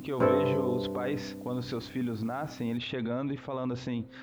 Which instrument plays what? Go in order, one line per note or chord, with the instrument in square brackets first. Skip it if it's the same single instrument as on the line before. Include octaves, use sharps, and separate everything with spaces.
[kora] G2 C4 E4 A4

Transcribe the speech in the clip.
que eu vejo os pais, quando seus filhos nascem, eles chegando e falando assim: